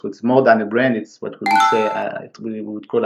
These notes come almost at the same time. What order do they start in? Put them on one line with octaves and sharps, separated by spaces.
G5 A5 F#6 E6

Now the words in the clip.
So it's more than a brand; it's what we would say uh, we would call